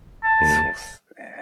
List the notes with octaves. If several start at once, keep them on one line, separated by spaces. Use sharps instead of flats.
A5